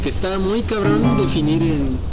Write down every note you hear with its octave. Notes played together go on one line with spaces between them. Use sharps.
C#3 D#4
F2 C#3 G3 C4 D5 E5
C#2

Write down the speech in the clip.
que estaba muy cabrón definir en,